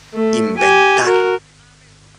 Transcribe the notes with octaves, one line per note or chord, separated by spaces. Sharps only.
A3
G4 G#5
F#4 A#4